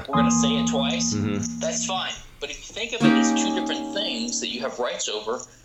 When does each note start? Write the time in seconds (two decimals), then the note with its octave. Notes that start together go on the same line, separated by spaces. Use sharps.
0.13 D#2 E3 A#3 G#5 C6 D#6
3.00 A#3 C#4 D#4 G4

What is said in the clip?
we're going to say it twice. Mhm. That's fine. But if you think of it as two different things that you have rights over,